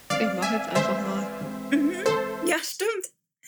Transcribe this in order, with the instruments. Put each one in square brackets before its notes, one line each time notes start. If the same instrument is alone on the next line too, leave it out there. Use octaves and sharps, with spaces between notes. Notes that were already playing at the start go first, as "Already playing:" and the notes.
[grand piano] E3 G#3 C4 [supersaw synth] D5 F5
[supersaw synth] E5 G#5
[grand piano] E3 G#3 C4 [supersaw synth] C5 E5
[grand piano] E3 G#3 C4
[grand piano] E3 G#3 C4 [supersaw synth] A4 C5